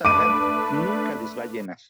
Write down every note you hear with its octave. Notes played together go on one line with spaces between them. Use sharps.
A3 D4 B4 D6 D#7